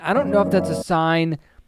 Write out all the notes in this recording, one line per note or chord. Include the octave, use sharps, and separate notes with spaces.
F#2 C#5
D#5
E3 A#3
E5